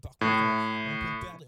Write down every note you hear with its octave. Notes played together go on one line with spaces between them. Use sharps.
A2